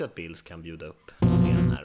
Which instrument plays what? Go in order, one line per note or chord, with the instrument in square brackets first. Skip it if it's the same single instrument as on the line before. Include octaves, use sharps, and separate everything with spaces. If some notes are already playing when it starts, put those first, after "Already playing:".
[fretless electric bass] A#1 F#2 B2 [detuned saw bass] F3